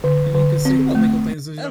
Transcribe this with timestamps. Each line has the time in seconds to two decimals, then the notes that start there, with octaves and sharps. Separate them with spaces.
0.04 D3
0.35 D3
0.65 C4
0.95 A3